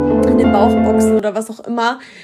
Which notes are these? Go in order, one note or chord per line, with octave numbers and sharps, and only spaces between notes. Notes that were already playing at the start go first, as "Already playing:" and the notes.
Already playing: E2 D3 B4
A3
C5
F2
A3 F5
A3
A3
A3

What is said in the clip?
in den Bauchboxen oder was auch immer.